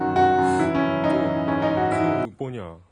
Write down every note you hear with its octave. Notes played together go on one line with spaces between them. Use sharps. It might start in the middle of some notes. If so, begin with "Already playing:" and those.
Already playing: F#2 D#3 F#4
F#2 F#4
F#2
E3 E4
C#4
F#2
F#2 D#4
E3
G#2 C#4
D#4
G#2
F#4
G#2 E4